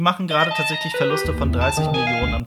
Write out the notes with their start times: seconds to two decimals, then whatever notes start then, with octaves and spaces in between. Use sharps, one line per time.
0.31 D#5
0.51 A5
0.72 A#5
0.94 B4
1.10 G4
1.24 D#2
1.46 E2
1.61 A5
1.77 D#3
1.94 G#5
2.07 F5
2.22 D2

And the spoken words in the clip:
machen gerade tatsächlich Verluste von 30 Millionen am